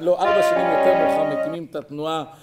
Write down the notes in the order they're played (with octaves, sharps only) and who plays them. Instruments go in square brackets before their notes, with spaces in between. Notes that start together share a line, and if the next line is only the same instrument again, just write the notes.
[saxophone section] F4 [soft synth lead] D#5
[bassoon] G3 [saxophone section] C#4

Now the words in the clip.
לא, ארבע שנים יותר מאוחר מקימים את התנועה